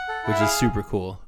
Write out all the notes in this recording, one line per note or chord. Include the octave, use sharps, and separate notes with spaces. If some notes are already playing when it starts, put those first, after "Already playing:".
Already playing: F#5
A4
E4
E5
G#4 F5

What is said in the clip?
which is super cool.